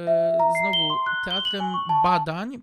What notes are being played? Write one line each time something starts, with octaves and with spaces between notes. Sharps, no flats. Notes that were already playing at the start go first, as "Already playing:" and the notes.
E5
A#5
C7
G7
C6
F#6
G7
F#7
G#5
C#6
A5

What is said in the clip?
znowu teatrem badań